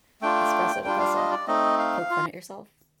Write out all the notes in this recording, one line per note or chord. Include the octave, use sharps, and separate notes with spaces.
A3 D4 F4 G5
G3 D4 F4 G5
F5
D#5
D5
A3 C4 D#4 D#5
F5
F4